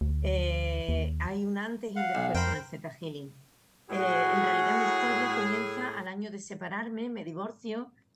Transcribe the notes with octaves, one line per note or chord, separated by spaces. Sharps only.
D2
D#2
F5 F#5
B1
F2 A#4 C5 G5 B5
A2 F#4 G#4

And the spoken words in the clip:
Eh, hay un antes y un después con el Zeta Healing. Eh, en realidad mi historia comienza al año de separarme, me divorcio